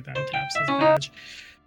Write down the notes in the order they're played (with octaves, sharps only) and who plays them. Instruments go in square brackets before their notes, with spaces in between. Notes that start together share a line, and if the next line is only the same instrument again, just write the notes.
[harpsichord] C5
G5
E5
C#4
D#4